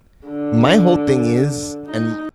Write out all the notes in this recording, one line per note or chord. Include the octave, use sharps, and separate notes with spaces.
D3
D#4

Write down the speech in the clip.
My whole thing is, and